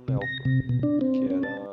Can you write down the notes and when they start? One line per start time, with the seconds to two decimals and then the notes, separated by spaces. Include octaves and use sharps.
0.08 C3
0.22 A#6
0.45 C3
0.69 B2
0.83 D4
1.01 C4
1.30 C#4
1.43 A5